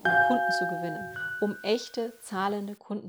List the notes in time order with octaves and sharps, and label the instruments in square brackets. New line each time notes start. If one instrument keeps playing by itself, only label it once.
[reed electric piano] F#4 F5 G#5 [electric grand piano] G6
[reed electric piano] F#6